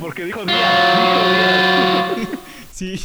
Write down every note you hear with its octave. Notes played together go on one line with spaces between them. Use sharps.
F#3 F4